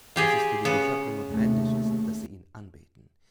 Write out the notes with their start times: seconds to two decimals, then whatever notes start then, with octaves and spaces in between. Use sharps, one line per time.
0.16 F4 G4 G#4
0.65 C#3 B3
1.27 D#2 C3 A3